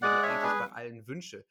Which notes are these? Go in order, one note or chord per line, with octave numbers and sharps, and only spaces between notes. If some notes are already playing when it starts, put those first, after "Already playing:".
G#3 D5 F#5
C#5 E5
D4
G#4 B4